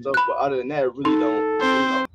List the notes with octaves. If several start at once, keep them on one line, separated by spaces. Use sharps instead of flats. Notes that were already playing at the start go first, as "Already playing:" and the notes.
B5 F#6
D#4 A4 C6
C4 C5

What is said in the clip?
stuff, but other than that, it really don't. It really don't.